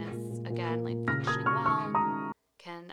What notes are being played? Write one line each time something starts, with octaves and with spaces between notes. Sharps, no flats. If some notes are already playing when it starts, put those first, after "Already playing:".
Already playing: A#2 G#3
A#2
A#2
A#2
A#3
A#2
C#3 F6 A#6
A#3 D#6 G#6
C#3 C#6 F6
D#3 C#6 F6
G#3
A#5 D#6
D#3